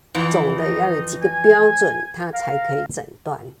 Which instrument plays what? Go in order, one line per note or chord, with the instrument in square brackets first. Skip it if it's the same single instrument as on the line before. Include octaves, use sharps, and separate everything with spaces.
[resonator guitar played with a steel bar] F2 E3
[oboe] D#4
G#5
[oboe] A#4 [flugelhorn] F5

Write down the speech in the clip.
总的要有几个标准，它才可以诊断。